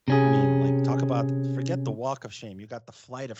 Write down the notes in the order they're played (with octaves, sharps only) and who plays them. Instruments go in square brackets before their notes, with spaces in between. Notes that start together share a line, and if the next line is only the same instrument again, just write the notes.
[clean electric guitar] C3 C#4 G#4